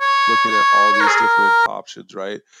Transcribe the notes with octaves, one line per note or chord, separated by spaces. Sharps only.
C#5
C#5
C#5
A#4
G#4
A#4